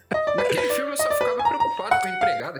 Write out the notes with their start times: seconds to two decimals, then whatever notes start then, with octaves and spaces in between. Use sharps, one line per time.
0.14 D#5
0.27 D5
0.38 B4
0.58 B4
0.70 D5
0.99 D#5
1.10 D5
1.21 B4
1.39 G#5
1.45 A#5
1.60 A#5
1.91 F#5
2.21 F5